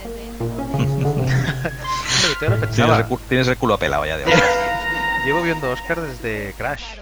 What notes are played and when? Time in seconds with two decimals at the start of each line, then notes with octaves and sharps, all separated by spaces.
0.05 A#3
0.40 A#2
0.58 C#4
0.74 C#3
1.05 D3
1.19 C3
1.44 G#6
1.84 C6
2.05 B6
2.24 F6
2.48 A2
4.27 B4 F5 A#5